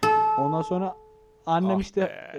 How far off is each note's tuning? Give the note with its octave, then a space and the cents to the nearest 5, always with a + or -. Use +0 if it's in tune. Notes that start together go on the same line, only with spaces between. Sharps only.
A4 -25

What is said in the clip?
Ondan sonra annem Ah işte be.